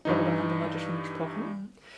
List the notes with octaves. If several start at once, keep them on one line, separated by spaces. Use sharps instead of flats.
G2 E3 D#4